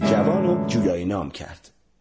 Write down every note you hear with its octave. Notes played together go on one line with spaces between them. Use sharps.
F#2 A2 D3 E3 G#3 E4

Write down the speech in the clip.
جوان و جویای نام کرد.